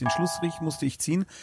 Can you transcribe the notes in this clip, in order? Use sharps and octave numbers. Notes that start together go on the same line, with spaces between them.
E5 G5 G#5 B5 D6 G#6